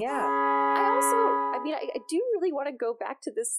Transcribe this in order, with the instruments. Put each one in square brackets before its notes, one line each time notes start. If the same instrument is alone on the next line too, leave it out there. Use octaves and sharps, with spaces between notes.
[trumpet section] C#4 G#4 B5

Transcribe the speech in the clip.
Yeah. I also, I mean, I, I do really want to go back to this.